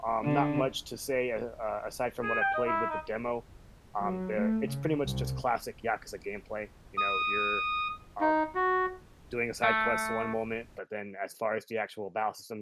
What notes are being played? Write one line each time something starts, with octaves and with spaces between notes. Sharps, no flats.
D3
G#4
G5
D#5
E4
D#4
F#3
A3
C#3
C2
D#6
D#4
F#4
A3